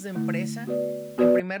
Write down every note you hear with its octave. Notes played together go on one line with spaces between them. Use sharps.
D3 A3 E4
B3 F#4 B4 D5
B3 F#4 B4 D5